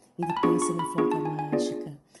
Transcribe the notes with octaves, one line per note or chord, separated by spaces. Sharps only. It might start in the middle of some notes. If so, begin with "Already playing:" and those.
G#5
A5
B5
B3 D4 F4 G#4 C#6
C#6
B5
B3 D4 F4 G#4 C#6
A5
G#5
G#5
B3 D4 F4 G#4 D5